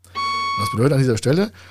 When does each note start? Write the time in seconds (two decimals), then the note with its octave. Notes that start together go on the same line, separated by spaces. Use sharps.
0.16 C#6